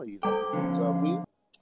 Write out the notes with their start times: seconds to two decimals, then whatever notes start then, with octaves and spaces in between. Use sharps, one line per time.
0.23 G3 A4 G5 D6
0.53 D3 F3 C#4 F5
0.86 F5